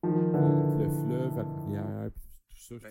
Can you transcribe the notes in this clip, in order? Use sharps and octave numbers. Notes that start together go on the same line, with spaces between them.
D#3 F3
D3 E3